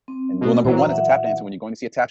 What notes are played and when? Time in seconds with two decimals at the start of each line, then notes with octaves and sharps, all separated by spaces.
0.08 C4
0.41 B2
0.65 A#2 E3 F#3 C5 A#5
0.88 E5 F#5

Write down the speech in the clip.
And rule number one as a tap dancer, when you're going to see a tap